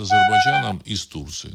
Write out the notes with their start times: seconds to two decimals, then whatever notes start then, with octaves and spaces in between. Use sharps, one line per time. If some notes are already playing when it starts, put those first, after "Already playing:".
0.10 F#5
0.31 F#5
0.45 F#5
0.52 G5